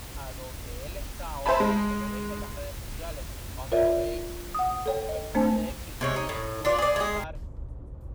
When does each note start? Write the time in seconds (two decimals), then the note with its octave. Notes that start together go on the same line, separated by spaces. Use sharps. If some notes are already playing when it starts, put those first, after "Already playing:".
1.46 C5 E5 G#5 A5 B5
1.60 G#3
3.72 F4 A#4 C#5 D5 E5
4.55 F#5 D#6
4.86 A4 C#5 G5
5.09 D#5
5.35 A3 C4 D4 C5 G#5 A5
6.01 C3 G#3 C#5
6.16 D#4
6.29 A2
6.65 D4 F4 D5
6.78 G#4 D5
6.96 G#3 G#4